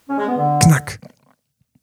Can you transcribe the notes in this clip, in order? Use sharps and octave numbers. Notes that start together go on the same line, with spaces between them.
C#4
G#3
B3
D3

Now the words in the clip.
knack,